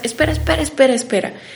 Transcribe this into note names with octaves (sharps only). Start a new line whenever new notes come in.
D1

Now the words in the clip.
Espera, espera, espera, espera.